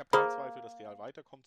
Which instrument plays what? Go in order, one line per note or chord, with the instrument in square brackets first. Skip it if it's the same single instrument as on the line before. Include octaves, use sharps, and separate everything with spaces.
[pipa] A#3 [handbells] G#4 C5 B5